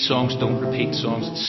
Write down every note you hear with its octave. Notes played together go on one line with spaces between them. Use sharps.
A2
C3
C3
A2
C3
D#3
A3
A3
E3